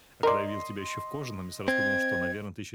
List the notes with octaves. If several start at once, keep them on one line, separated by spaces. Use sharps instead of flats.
A#4 D5 D#5 C6
C4 G#6